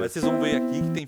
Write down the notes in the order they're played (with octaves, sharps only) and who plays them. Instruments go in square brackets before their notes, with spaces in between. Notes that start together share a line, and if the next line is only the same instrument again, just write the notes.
[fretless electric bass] B3 [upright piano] C4 E4
[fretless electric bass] B3
E3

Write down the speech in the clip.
Deus. vocês vão ver aqui que tem